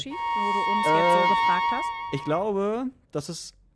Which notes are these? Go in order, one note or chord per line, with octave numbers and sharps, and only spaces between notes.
A#5 C#6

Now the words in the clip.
Yoshi, wo du uns Äh, jetzt so gefragt hast? Ich glaube, dass es